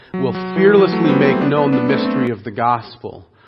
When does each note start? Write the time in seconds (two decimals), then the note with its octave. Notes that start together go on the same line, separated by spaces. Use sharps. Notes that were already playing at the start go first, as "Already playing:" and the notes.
0.14 F#3
0.35 F#3
0.56 E3
0.77 F#3
0.92 F#3 A3
1.05 C4
1.08 G3 B3
1.24 A3 C4
1.41 B3 D4
1.57 B3 D4
1.72 B3 D4
1.88 A3 C4
2.04 A3 C4